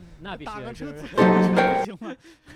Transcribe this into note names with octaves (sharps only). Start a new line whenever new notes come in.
F#3 A#3 D#4 G4 A4 C5
A#4 C5 C#5 G5